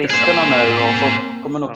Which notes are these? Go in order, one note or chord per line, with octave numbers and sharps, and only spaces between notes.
A#3 C4 G#4 C5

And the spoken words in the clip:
bristerna nu och folk kommer nog Ja.